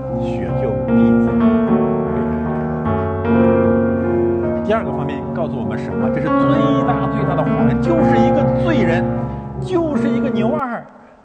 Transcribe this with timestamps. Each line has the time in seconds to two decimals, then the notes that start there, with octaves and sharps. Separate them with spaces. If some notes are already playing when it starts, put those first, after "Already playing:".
Already playing: C2 C4
0.09 A#2 F3
0.49 C2 C4
0.88 A#2 F3 A#3
1.27 D#2 A#3
1.40 A3
1.67 D#3 F#3 A3
2.06 D#2
2.45 D#3 F#3
2.85 F#2 A3
3.24 C#3 F3 A#3
3.35 C4
3.45 A#3
3.64 F#2 A#3
4.03 C#3 F3 F4
4.43 D#2 D#4
4.82 C#3 F#3
5.22 D#2
5.61 C#3 F#3
5.91 A#3
6.01 C#2 C4
6.27 C#4
6.40 C3 D#3
6.54 A3
6.80 C#2
7.19 C3 D#3
7.46 A3
7.58 C2 A#3
7.85 C4
7.98 A#2 F3
8.11 C4
8.37 C2
8.77 A#2 F3
9.16 C#2
9.55 C3 F#3
9.90 A3
9.95 C#2 A#3
10.35 C3 F#3 A#3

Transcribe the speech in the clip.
血就必怎样被人流。第二个方面告诉我们什么？这是最大最大的谎言，就是一个罪人，就是一个牛二，